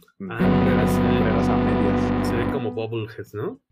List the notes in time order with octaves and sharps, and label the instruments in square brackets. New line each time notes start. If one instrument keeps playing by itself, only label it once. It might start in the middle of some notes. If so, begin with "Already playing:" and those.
[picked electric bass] G1 F#3 [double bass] B3